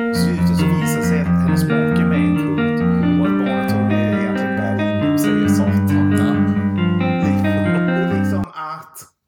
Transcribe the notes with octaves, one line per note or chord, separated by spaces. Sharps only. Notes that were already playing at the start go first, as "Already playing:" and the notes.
Already playing: A#3
F2
F2
D#3
A#3
F2
F2
D#3
A#3
F2
D4
D#3
A#3
F2
D4
G3
C4
G#2
D#4
G3
C4
G#2
D#4
D3
G#3
G2
G2
D3
G#3
G2
G2
F3
C4
G2
D#4
F3
C4
G2